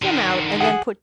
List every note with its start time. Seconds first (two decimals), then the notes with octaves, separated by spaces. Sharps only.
0.02 D3 D#3
0.60 G#4 F#5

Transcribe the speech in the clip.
them out and then put